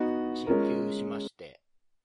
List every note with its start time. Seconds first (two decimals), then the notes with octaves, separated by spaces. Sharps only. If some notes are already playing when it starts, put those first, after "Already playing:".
Already playing: B3 D#4 F#4
0.47 G#3 C#4 F4 A#4